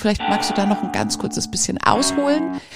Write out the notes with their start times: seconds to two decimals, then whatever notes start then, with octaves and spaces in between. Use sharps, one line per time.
0.20 A3 D4 F#5 G5 A5
1.93 F#3 C#4